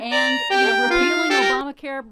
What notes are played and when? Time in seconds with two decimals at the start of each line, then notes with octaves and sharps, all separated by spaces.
0.11 D5 A#5
0.50 G4 G5
0.91 F4 F5
1.30 G4 A4
1.41 A#4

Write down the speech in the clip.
and you know mm-hmm. repealing Obamacare.